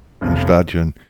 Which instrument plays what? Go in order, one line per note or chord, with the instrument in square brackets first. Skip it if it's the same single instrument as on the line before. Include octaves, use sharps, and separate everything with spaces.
[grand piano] G1 F2 C3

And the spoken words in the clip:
im Stadion,